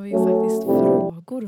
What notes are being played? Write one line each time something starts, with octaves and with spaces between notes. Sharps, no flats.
F#3 A3 C#4
F2 A2 C3 G3 A3 D4